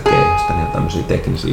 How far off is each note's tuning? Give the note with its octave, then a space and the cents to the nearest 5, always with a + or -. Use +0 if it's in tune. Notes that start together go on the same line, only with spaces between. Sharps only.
G#4 +5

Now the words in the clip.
keihästä. Niin on tämmöisiä teknisiä